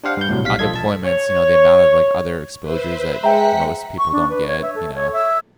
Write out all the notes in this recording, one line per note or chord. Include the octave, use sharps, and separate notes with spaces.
D4 G4 C5 F5 F#5
G2 G6
A2 C3 F#3
B1 G3 F5 B6
F3 F4 A4 D#5 G#6
A5
C#5
B4 C5 E5
G#3 E5 F#5 G5 A#5 B6 C#7
C#6
D4
B4
C#5
E5
A4
C#5
E5